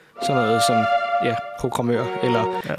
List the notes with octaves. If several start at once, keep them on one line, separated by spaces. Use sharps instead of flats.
D5 F5
F#3 A#4 A#5